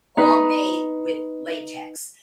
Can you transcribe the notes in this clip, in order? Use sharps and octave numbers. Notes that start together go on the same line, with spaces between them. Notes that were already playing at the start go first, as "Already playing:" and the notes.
D#4 B4